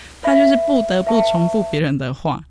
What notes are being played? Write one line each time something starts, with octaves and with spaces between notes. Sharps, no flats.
B4 E5 B5
B4 E5 A5 C#6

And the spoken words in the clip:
他就是不得不重复别人的话。